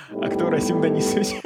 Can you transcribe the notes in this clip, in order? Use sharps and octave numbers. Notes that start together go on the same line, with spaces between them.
A2 G3 B3 D#4 G4 A4